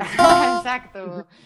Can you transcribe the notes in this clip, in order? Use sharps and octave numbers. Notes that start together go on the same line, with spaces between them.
F4
E4
F4